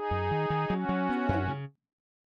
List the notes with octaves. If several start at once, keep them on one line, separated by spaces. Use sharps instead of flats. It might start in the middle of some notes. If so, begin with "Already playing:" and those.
Already playing: D#4 G#4
F#2
D#3
D#3
F#3 C#4 F#4
F#3
B3
F#2
C#3